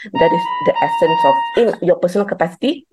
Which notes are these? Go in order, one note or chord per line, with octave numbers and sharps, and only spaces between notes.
A#5
B5
A#5
A#5